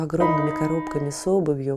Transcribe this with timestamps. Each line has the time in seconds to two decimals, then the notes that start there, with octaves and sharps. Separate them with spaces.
0.20 D#4 B5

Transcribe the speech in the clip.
огромными коробками с обувью,